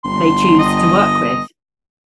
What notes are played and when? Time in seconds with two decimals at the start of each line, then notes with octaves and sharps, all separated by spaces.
0.04 G1 C6
0.59 D#5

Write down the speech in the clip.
they choose to work with.